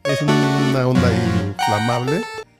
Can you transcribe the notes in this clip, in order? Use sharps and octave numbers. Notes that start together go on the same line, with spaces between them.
C#5 D#5
A3 D4 F#4
F#2 F3 F#3
F#5 G5 A#5
A4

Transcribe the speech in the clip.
Es una onda ahí flamable.